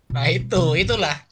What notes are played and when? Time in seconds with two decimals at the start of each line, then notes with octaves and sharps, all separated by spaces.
0.10 B2
0.40 G3
0.55 C3 C4
0.78 A1 F#2
0.95 D#4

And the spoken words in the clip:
Nah itu itulah